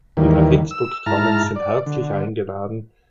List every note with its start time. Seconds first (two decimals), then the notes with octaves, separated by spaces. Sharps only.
0.17 D#2 D#3 E3 G3 A#3
0.71 E6
1.06 G#2 E4 A5 A#5 F6
1.56 D5
1.86 D3